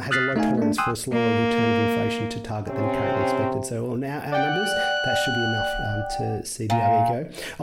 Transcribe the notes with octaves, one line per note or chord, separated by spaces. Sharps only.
D#6 F6 F#6 A6 B6 C7
A3 D#4 A4 F5 G#5
A3 A#3 D4
G5 G#5 C6 D#6 E6 F#6
A#3
C3 C4 C#4
D5 F#5 G5 F#6
A#2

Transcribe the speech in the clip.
has a low tolerance for a slower return of inflation to target than currently expected. So on our, our numbers, that should be enough um, to see the RBA go.